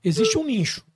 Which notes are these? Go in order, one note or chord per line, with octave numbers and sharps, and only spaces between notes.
A4